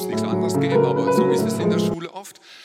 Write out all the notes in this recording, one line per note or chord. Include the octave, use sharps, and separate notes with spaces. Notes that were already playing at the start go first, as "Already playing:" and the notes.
Already playing: F#3 G#4
A2
F#3
C#3 A4
B4
F#3 A#4
C#3 B4
B4
F#3
A#4
A2
F3 G#3 G#4